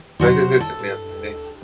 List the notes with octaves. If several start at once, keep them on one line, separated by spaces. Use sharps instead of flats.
F#3 F#4 C5
A4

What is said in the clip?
大切ですよね、やっぱりね。